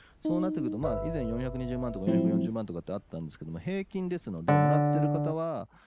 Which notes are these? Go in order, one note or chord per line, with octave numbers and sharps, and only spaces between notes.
D#4
G1 B4 E5
F3 F#3 C4 E4
D3